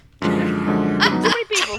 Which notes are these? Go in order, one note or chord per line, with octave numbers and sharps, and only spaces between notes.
F#2 D3 F3 G#3
F#2 D3 F3 G#3
F#3 B3 D#4